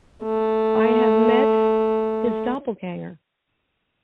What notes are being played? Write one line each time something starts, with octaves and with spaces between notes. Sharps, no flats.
A3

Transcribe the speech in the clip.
I have met his doppelganger.